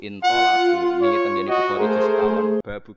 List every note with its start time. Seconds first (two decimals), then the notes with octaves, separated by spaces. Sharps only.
0.23 F4 F#5
1.01 C#5
1.48 F#4 D#5
1.79 A3 G#4 A#4 C5